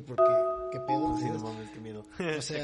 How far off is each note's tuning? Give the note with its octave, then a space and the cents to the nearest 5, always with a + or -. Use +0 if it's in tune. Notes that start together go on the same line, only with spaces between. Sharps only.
F#4 +0 E5 +0 D#6 +5
D#4 +0 G#5 +30